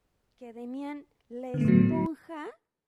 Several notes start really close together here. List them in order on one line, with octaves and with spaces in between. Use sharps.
D3 B3 A3 A2 F#3